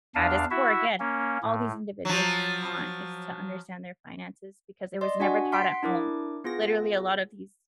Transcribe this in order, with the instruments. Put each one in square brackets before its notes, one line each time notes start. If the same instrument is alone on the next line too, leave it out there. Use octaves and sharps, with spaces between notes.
[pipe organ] E2 D4 F5
E4 F#4 E5
A#3 C#4
A2
[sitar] F3 F#3
[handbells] D5 D#5 C6
D4 F#4 F#5 G#5
F#5 C6 B6 C7 D7
D4 E4 A#4 D6
B3 F4 G#4 A#6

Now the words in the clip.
at its core, again, all these individuals just want is to understand their finances because it was never taught at home. Literally, a lot of these